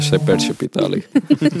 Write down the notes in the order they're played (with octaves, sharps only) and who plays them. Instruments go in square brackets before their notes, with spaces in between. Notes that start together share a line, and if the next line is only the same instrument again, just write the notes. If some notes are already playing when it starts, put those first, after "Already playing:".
Already playing: [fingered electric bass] D3
D#3
A#3 D4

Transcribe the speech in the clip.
sa peršie pýtali.